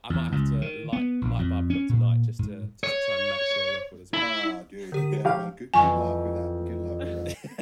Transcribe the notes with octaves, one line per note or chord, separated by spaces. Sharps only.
E2
C#2
D#3
B3
A#1
F2
C#4
A#2
G#2
C#5
E4
D3 G4 D#7
F3 G4 F5 F6 G6
F2 E3 B4 G#5 C#6